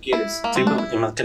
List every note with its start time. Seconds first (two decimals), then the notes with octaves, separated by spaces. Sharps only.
0.13 E4
0.44 A#3
0.56 C4
0.67 D4
0.78 E4